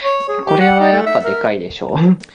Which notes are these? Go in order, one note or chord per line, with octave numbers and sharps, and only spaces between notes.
C#5
G#4
G4
F#5
D#4
A3
E5
A#4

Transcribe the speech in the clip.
う。これはやっぱでかいでしょ。